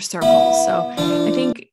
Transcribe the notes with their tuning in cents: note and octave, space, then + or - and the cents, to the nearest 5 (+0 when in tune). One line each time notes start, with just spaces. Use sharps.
B3 -30 E4 -5
F3 -40 D4 +0